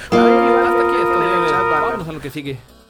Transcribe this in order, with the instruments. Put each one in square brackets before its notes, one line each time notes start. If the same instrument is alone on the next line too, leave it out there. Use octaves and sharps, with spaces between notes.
[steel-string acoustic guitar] A#3 F4 [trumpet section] A#4 B5 D#6